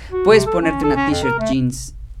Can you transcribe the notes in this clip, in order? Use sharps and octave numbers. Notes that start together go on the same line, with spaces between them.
F#4
C3
A4
C#4
A4
C#4
F2
A#4
A3